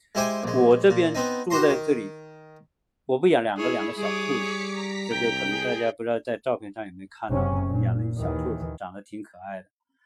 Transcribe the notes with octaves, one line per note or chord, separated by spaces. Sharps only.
G#3 E4 G4 C5 G5 G#5
A#1 G#3
A#2
B3 C4 D#4
F#4 G4 C5 A#5 C6
D#3
E4 G#4 C#5
G3 G#4 C#5 D6 D#6
D6 B6 C#7
A#5 B6
C2 G5
G#4
F#1 C3 C#4
A#2
D#2 D#3 E3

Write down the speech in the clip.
我这边住在这里，我不养两个两个小兔子。这个可能大家不知道，在照片上有没有看到哈？养了一小兔子，长得挺可爱的。